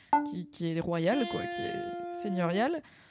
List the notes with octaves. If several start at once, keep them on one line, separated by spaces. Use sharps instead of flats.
D4
F4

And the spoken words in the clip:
qui, qui est royal, quoi, qui est seigneurial.